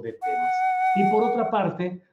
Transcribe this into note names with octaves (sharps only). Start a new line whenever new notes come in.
F#5